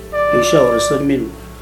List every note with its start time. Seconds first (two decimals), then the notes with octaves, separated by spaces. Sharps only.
0.13 D5
0.44 D5